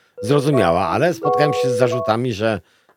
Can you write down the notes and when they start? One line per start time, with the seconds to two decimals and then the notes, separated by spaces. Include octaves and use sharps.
0.18 B4
0.53 E5 C#6
0.88 E4
1.22 G#4 B4 F#5 C#6
1.56 B4
1.91 E5 C#6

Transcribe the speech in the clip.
zrozumiała, ale spotkałem się z zarzutami, że